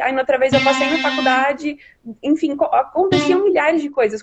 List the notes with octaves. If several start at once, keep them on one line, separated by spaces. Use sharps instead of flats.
C4
D4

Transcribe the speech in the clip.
Aí outra vez eu passei na faculdade, enfim, aconteciam milhares de coisas.